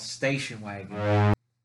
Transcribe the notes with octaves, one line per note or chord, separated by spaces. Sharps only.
G#2